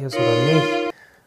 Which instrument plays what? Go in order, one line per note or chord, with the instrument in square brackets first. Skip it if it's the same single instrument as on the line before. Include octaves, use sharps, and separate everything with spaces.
[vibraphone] D#4 A#4 C#5 [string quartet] F4